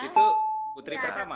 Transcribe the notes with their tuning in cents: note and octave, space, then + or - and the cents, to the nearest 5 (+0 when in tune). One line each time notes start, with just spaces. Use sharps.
A5 -25